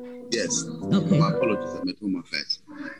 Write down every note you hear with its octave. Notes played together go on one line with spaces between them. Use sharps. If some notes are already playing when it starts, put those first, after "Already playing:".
Already playing: B3
B3
E3
G2
B3 D5
B4
B3 C5